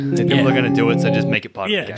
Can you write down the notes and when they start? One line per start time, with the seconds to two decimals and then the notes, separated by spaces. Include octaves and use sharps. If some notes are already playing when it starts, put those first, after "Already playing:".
Already playing: C#3
0.12 F3
0.31 C#4
0.50 G4
0.69 C#3
0.88 F3
1.07 C#4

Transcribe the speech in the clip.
If people Yeah. are going to do it, so just make it part of yeah, the game.